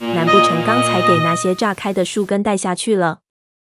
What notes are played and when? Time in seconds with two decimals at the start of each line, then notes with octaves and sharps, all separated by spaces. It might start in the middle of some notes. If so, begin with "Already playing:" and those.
Already playing: A#2
0.27 D#5
0.66 D#5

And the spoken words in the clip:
难不成刚才给那些炸开的树根带下去了？